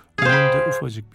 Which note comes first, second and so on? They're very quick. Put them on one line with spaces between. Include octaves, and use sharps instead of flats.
G#4 F5 C5 G5 B5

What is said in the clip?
önünde ufacık